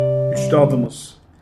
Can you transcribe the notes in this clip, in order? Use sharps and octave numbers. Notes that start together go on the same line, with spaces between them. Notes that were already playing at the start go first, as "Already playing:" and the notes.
Already playing: C3 D5
C2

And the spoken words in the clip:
Üstadımız